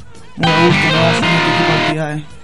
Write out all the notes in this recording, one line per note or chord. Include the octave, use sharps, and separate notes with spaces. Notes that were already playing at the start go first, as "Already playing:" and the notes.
B4 G5
D3 G3
A#3 C5
D#4 F4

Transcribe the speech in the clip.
muy a gusto, ¿no? Haciendo este tipo de actividades,